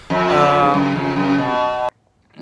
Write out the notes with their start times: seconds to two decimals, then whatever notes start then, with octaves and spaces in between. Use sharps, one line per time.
0.10 F2
0.63 G2
0.74 F#2
0.96 F2
1.16 F#2
1.38 B2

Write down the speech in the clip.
Um,